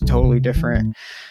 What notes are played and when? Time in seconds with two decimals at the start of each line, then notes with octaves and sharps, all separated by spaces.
0.02 B1
0.23 C3
0.56 E3
0.75 A2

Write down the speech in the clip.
totally different.